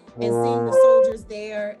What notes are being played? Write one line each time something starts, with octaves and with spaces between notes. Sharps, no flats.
A#2
C5